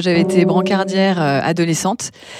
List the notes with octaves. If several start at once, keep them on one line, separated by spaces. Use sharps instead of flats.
F#3 G3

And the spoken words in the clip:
J'avais été brancardière euh, adolescente